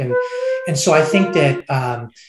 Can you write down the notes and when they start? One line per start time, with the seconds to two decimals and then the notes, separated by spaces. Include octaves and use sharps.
0.08 B4
0.36 C5
0.93 A#4
1.12 F4
1.31 F4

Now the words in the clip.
And and so I think that um,